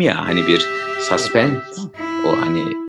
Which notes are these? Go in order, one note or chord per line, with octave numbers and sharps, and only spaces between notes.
G4 E5
E4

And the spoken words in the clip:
ya hani bir suspense. canım. O hani